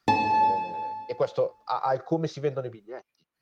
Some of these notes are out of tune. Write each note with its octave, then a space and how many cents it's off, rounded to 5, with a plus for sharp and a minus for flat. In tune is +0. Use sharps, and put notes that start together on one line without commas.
A5 -25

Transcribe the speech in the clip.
Eh, e questo al come si vendono i biglietti,